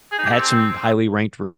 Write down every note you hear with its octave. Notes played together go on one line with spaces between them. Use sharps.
G#4
D#4
G4
A4
C4